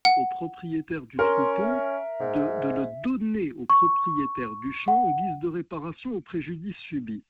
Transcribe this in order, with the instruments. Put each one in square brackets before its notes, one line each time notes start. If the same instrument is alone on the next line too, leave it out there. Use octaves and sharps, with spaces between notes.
[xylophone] F#5
[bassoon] C#4 [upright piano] A#4 [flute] C6
[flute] E5
[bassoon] G#2
[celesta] C#6
F#5